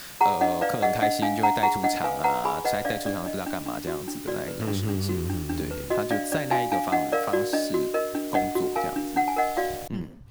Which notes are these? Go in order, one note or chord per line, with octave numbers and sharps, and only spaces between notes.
G#4 F#5 A#5
D4 D#5 F#5
B4 D5 F5
G#4 D#5 F#5
D4 D#5 F#5
D4 F5 G#5
D4 F#5 A#5
G#4 F#5 A#5
D4 D#5 F#5
B4 F5 G#5
B4 F#5 A#5
G#4 G#5 B5
B4 D#5 F#5
D4 D5 F5
D4 D5
D4 D#5
D4
D4
F#4
D4
F#4 D5
B4
D4
D4
F#4
D4
D4
B4
F#4 D#5
D4 D5 F5
D4 D5
F#4 F5 G#5
D4 F5 G#5
D4 D#5 F#5
A#4 D5 F5
F#4 D5
D4 D#5
F#4
A#4 D#5
D4
D4 D#5 F#5
F#4
A#4 F5 G#5
D4
D4 F#5
G#5
A#4 D#5 F#5
F#4 D5 F5